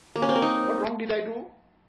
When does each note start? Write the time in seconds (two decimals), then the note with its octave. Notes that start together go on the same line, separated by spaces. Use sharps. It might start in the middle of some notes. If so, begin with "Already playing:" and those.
0.16 A#3
0.22 C#4
0.29 C4
0.36 A#4
0.42 D#4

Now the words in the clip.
that what wrong did I do?